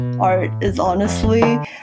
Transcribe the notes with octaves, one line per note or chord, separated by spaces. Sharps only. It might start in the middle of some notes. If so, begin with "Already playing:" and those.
Already playing: B2
A2
F2
E2
F2
G2
D3